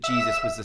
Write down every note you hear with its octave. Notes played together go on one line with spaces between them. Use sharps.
E5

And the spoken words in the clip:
Jesus was the